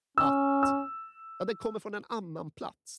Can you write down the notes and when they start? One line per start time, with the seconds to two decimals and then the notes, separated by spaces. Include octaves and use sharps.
0.17 C#4 E6
0.63 E6